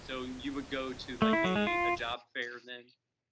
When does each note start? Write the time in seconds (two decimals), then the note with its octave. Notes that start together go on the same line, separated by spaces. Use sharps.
1.22 A3
1.33 E4
1.44 F#3
1.56 G#3
1.67 F4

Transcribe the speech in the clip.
So you would go to like a, a job fair then?